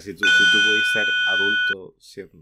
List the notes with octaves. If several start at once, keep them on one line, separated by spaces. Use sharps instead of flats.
F#6 D#7 G7